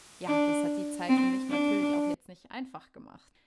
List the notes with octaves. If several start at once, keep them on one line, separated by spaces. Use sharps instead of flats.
D4
C4
D4